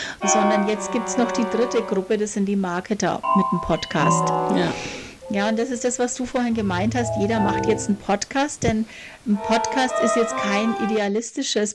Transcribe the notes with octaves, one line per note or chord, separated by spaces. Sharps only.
D#4 F4 F#4 D#5 G5
F#3 G3
E5 G5 B5 C6
C7 F#7
E3 F#3 D4 D#4 C#5 B5 C6
B4 G#5
C5 A5
E2 A2
D#5 E5 G#5
C2 F#5 A5
A3 A#4
D#5 E5
C4 D6
G4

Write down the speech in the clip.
sondern jetzt gibt es noch die dritte Gruppe, das sind die Marketer mit dem Podcast. Ja. Ja, und das ist das, was du vorhin gemeint hast. Jeder macht jetzt einen Podcast, denn ein Podcast ist jetzt kein idealistisches